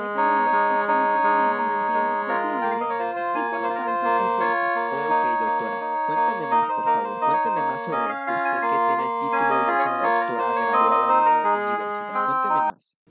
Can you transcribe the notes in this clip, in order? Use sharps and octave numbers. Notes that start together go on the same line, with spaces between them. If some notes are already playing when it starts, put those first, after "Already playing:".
Already playing: G#3
D#4 C#5
G#3
D#4 C#5
G#3
D#4
G#3
F4 A#4
A#3 G5
F5
D#5
C#5
F4 C5
C5
A#3 G#5
C#5
C5
F4
A#4
C5
A#3
F4 C#5
A#3
D#4
A#3
D#4
A#3
C#5
D#4 D#5
A#4
C5
A#3 A#4
C5
D#4 D#5
C#5
C5
A#3 C#5
C#4 D#5
F5
F4 F5
G#5
A#3 C6
A#3
C#4 G#5
D#5
F4 G#4
C#5
D#5
A#3 C#5
A#4
A#3 C5
C#5
C4 D#5
D#5
D#4 C5
A#4
G#3 G#4
G#3
C4 G5
D#4